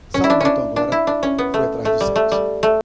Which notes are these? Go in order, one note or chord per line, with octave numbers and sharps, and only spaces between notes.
C#4
E4
D4
C#4 D4
D4
E4
D4
C#4
B3
A3
A3
G3
A3
G3
A3